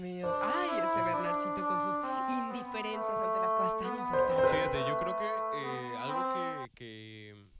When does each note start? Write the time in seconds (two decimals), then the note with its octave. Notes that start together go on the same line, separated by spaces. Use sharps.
0.23 D4 C5
0.68 E4
1.13 D4
1.58 D4
2.03 C4
2.49 B3
2.93 A3
3.83 B3
4.13 C5
4.28 C4
4.38 C5
4.44 B4
4.73 A3
5.63 B3
6.08 C4